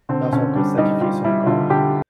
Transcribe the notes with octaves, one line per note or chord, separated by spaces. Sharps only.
D3 C4
D3 C#4
G3 D4
G3 D#4
G3 F4
G3 E4
D3 F4
D3 G4